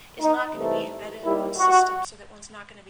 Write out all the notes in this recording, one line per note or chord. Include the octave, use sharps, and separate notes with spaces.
D#4
C2 C3 E3 A3
D#2 D#3 G3 E4
F#4